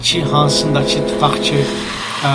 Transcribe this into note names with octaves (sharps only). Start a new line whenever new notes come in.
E3 F3 G#3 B3 C4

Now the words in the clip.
ki hansındakı tutaq ki ə,